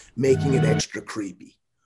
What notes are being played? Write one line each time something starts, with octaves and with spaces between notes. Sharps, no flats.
G2 D#3 A3 F#5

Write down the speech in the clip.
making it extra creepy.